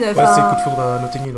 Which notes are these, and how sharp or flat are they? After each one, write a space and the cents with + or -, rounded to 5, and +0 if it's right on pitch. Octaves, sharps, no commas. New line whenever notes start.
F5 +25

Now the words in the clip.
Ouais, c'est Coup de foudre à Notting Hill.